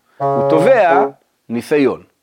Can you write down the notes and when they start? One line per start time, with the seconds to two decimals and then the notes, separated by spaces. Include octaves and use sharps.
0.20 C#3
0.90 C#3